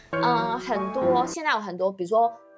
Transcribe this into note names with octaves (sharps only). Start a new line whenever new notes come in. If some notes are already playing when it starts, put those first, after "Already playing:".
E3 C#5 C6 F6 G6 C#7
F#3
A3 D#5 G#5 C#6
G2 F3 E4 F4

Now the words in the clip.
呃，很多现在有很多，比如说